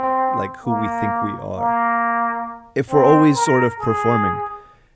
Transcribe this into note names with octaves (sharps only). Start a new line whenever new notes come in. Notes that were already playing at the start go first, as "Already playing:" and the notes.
Already playing: C4
A#3
A#3
C4
A#4
G#4